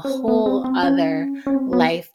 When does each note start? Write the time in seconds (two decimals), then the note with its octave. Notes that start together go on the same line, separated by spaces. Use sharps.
0.05 C#4
0.10 C4
0.28 B3
0.46 C4
0.64 C4
0.83 C#4
1.47 C#4
1.56 C4
1.73 B3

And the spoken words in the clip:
whole other life